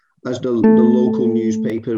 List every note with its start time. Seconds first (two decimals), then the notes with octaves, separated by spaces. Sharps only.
0.64 A3 A4